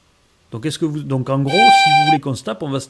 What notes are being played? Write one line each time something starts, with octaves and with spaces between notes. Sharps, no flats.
G5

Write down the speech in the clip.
Donc, est-ce que donc en gros, si vous voulez qu'on se tape, on va se